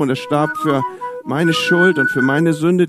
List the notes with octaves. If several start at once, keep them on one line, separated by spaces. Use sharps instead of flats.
B4
D#4
F#6
D#4 D#6
C#6
F#4 B5
B4 B5
D#4
B4 F#6
D#6
D#4 F#6
D#4
G#4
B4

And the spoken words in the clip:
und er starb für meine Schuld und für meine Sünde,